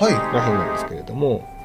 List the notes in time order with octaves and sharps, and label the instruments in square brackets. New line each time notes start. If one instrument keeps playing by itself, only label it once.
[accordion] G#3 A3 C4 D#4 G4 G#4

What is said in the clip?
らへんなんですけれども、は